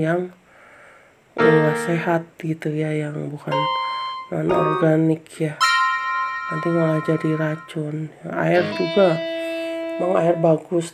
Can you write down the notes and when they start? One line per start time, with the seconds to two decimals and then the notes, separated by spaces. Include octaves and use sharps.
1.38 D#3 A#3 A4 A#4
3.51 C5 A#5 C6
4.49 F#4 G4 C5 C#5 A#5 D#6
5.61 C6 E6 F6 A#6 D7
8.55 D#3 G#3
8.72 E4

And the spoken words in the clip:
yang enggak sehat gitu ya yang bukan non organik ya. Nanti malah jadi racun. Air juga emang air bagus